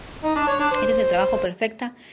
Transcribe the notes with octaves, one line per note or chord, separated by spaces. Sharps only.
D#4
D4
C#5
D4
C5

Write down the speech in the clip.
Este es el trabajo perfecta,